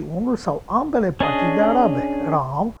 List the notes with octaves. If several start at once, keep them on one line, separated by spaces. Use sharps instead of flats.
C#4 D4 G#4 D#5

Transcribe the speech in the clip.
unul sau ambele partide arabe, Ram